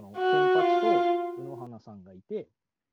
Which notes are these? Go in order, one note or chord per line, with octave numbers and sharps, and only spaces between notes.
F#4
F4